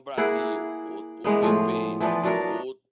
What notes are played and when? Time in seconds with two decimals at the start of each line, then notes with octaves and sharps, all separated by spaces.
0.17 A#3 E4 G#4 F#5
1.24 E3 G#3 A#3 B3
1.42 A2 F3
2.00 E3 F3 B3 D4
2.24 F#3 D4 A#4